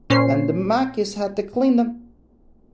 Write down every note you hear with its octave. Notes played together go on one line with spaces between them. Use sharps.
A#2 C#4 C5 C7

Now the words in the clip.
and the Makis had to clean them.